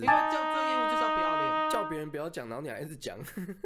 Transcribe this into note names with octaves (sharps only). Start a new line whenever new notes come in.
D#4 G#5 A5 D6